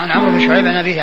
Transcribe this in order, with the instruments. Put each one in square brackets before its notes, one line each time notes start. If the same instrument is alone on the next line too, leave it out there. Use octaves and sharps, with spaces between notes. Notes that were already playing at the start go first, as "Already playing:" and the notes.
[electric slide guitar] B3 G#4 A5